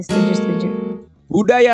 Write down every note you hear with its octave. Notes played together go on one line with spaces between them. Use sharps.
F#3 G#3 A#3 A4